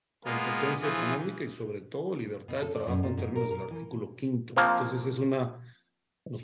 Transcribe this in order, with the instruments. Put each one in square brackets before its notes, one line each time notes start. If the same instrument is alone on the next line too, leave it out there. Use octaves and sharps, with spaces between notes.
[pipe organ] G#3 A#3 B3 F4
E3 F3 F4 G#4
[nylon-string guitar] B2
A4
D5
F#2
A#2
G#2
A#4
A#4
E3
[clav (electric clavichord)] F3 A#3 C4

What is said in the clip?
competencia económica y sobre todo libertad de trabajo en términos del artículo quinto. Entonces es una nos